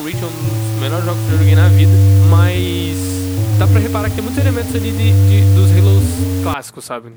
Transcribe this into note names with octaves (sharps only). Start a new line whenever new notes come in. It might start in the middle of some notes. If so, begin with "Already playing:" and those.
A#2
A2
F#2
G2
F#2
A2
G#2
G2
F#2
F2
G2
F#2
F2
F#2
G2
E2
F2
F#2